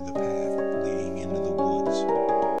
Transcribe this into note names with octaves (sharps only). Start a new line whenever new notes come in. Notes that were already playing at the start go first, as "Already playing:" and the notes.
Already playing: C#4
G3 D#5
C#4
C#5
E4
G3
G3
C#4
E4 B4
A#4
G3
G#4
A#4